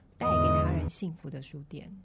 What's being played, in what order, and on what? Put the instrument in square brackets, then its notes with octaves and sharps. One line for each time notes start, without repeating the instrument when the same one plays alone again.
[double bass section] E2 [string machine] G#2 D3 [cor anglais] D#5